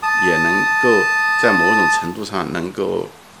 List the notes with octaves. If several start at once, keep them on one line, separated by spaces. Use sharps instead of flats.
A5 D#6